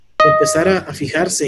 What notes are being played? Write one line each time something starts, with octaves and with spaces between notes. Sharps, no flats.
D#5